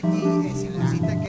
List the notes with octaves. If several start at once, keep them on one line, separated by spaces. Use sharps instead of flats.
F3 G3 D#4 E5
D4 G4
C2
B2 D3 E3 F3
G2 D3 E5